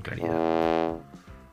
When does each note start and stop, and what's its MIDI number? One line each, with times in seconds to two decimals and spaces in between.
0.21 0.96 40